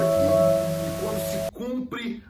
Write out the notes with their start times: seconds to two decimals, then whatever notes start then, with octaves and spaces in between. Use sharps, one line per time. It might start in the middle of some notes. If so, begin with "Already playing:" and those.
Already playing: E3 C#5 E5
0.16 F#2
0.28 C#5 E5
0.41 E3
0.63 E3